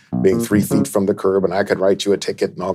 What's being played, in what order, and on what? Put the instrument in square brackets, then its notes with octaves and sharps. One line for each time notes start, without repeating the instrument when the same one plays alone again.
[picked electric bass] B1
A#2
F#1
F2 C#3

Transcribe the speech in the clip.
being three feet from the curb, and I could write you a ticket and all